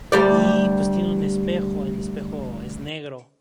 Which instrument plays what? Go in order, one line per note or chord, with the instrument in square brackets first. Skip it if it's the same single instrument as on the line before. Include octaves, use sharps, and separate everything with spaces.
[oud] D2 G3 D5